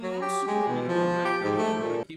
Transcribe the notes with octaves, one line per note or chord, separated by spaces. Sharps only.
F#3
G4
G#3
B2
F3
G4
G#2
A3
A#2